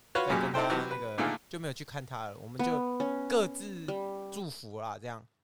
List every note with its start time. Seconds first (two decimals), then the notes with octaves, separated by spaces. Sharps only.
0.15 F4 F#4 B4 C#5
0.29 B1 F#2 A#2 C#3 G4 G#5
0.54 C4 D#4 E4 A4 C5 G5
0.70 E3 F#3 C4 F#4 G4 B4
0.91 B4
1.18 A#2 D3 D#3 A3 F4 G#4
2.59 B3
3.00 C#4
3.88 G3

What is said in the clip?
再跟她那个就没有去看她了。我们就各自祝福啦，这样。